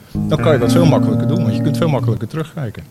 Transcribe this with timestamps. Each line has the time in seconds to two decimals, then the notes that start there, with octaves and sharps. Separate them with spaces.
0.15 G#2 D#3
0.38 A#2
0.61 A#2 C4
0.84 A#2
1.07 D#3
1.53 C#4
1.99 A#2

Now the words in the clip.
dan kan je dat veel makkelijker doen, want je kunt veel makkelijker terugkijken.